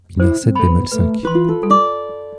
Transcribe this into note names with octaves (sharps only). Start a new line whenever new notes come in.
E4 C5
C4
A3 B5
B3
A3 B4
E3 C6
G3 A4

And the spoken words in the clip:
mineur 7 bémol 5.